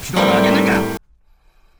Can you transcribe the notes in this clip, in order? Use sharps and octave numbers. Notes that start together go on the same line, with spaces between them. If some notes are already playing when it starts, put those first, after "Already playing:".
A2 G3 C4 A#4 B4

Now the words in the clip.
필요하다 하겠는가?